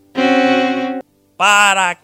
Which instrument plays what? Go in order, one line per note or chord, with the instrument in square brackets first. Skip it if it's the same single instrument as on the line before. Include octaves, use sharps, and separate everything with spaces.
[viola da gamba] C4 C#4 F#4